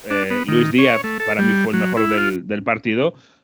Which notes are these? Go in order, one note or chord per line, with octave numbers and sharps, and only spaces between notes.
D4
B3
D#3
C#5
A3
A4
G3
F#3
E4
F4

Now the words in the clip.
Eh, Luis Díaz para mí fue el mejor del partido